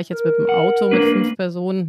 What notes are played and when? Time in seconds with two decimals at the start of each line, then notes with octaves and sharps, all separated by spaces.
0.12 A#4
0.49 F#5
0.91 A#3 D4 B4